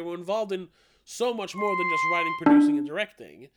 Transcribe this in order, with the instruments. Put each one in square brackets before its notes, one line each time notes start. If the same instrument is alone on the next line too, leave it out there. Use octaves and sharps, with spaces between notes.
[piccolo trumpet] C6
[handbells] D4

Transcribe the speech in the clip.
were involved in so much more than just writing, producing, and directing.